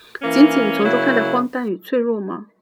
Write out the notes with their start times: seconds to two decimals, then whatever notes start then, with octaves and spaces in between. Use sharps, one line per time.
0.22 E3 A#3 C#4
0.81 C#3 F#3 A#3 E4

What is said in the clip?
仅仅从中看待荒诞与脆弱吗？